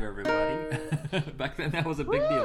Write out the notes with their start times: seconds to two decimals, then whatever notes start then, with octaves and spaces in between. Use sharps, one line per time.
0.25 D#4 A#4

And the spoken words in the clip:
Everybody, back then that was a big deal.